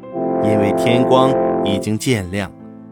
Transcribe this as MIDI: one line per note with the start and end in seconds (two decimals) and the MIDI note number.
0.14 1.82 48
0.14 1.82 53
0.14 1.82 57
0.14 1.82 60
0.14 1.82 64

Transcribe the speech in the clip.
因为天光已经渐亮。